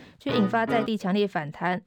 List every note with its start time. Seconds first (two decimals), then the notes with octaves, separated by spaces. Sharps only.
0.29 B2 G#3 B3 D#4
0.67 C#3 G#3 B3